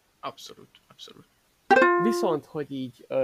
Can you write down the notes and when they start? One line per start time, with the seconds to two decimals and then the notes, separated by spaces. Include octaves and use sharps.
1.71 G4
1.76 C5
1.82 F4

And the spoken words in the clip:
Abszolút, abszolút. Viszont, hogy így